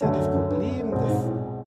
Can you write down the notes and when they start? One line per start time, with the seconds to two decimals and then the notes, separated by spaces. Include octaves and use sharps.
0.01 D2 G2 D3 F#3 A3 C#4
0.16 F#2
0.31 F#2
0.47 G2
0.62 F#2
0.77 F#2
0.92 B1 G2 B2 G#3 C4
1.07 G#2
1.23 A2
1.38 A#2